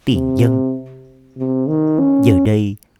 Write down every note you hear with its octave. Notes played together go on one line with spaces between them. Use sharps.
C3
C3
D#3
C#4